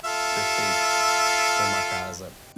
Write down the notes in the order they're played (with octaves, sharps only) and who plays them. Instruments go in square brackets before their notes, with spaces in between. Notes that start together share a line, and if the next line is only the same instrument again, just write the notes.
[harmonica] F4 A4 E5